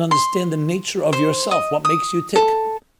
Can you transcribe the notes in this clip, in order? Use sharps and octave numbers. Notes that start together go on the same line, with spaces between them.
C6
C5
D#5
D#6
A4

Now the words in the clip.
understand the nature of yourself, what makes you tick.